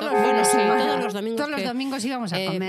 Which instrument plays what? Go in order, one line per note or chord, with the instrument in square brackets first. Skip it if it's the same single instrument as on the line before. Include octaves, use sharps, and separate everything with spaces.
[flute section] G#4 C5 F#5 A5